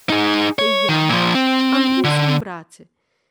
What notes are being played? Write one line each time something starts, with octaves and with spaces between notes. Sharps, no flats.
D#4 G#4
C#5
D#3
A#2 F3
C4
D3